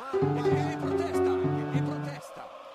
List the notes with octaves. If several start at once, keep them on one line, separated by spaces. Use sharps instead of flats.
G4
D3 G#4
G4
D3
F#2
G4
F#2 F#4
D3
D3